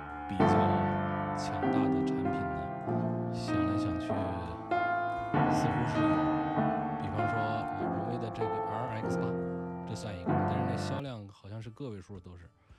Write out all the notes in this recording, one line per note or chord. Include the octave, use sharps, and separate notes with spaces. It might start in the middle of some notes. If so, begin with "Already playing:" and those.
Already playing: D2 D3
G1 G2 D3 F3 A3 A4
C2 C3 D#3 G4
F4
A#1 A#2 F3 A3
D#4
A1 A2 A3
F4
F1 D#2 D3
D#4
D#2 D3 A3
F4
A1 A2 F3
A4
F2 C3 F3 A#4
G1 G2 D3 F3 A3